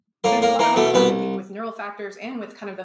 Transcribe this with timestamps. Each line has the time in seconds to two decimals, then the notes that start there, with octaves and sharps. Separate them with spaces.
0.24 A2 A#3 A#4
0.42 A#3 A#4
0.59 E3 A#3 A#4
0.76 B2 A3 A4
0.94 C2 B3 B4